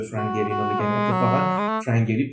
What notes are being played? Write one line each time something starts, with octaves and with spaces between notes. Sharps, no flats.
F#4
F#4
G#3
F#3
G#3
A3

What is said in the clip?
به فرانگری اینو میگن. اتفاقا فرانگری